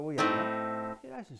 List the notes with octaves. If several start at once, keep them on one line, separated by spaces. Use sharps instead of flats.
A2 A3 C4 D#4